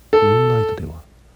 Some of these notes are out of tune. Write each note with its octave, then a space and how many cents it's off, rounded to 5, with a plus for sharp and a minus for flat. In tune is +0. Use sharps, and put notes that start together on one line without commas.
A4 +0